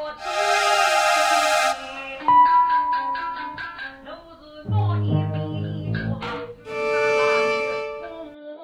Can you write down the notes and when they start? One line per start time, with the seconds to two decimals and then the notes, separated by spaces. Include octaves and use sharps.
0.16 D#5 F5 G5 G#5 D#6 E6
2.28 B5
4.65 G#2
5.09 D#3
5.51 G#2
5.85 A1
6.70 A4 D5